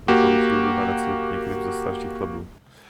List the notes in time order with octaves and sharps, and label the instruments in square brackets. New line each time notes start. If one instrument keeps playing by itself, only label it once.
[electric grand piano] A#3 F#4 G4